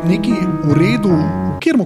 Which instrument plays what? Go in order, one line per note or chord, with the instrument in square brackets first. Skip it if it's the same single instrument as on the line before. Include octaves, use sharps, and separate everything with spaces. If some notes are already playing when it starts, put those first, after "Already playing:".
Already playing: [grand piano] E3 D#4
[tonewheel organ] G#3
[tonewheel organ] F#3 [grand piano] D#4
[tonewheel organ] D#3
[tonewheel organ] C#3 [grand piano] D#4
[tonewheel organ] D#3
[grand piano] F#2 [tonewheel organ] E3
[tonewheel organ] G#3
F#3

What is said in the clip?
neki v redu v kjermu